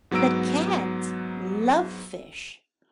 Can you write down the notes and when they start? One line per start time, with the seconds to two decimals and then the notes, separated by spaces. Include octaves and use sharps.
0.11 G#2 F#3 B3 A#5 E6 D7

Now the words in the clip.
The cats love fish.